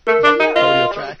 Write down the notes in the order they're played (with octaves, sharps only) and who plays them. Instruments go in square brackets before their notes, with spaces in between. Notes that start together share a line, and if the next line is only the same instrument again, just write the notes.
[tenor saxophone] A3 [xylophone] A#4
[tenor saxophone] D4
D#4
[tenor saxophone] F4 [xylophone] D#5